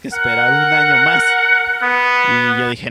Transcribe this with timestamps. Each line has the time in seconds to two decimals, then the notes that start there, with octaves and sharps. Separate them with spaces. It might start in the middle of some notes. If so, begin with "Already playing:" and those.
0.12 A#4 F#5
1.83 B3